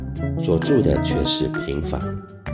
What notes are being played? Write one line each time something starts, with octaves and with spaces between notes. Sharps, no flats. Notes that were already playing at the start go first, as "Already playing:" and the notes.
C#3
C#3
E3
B3
D#4
C#3
D#4
B3
D#4
D#3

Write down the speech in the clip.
所住的却是平房。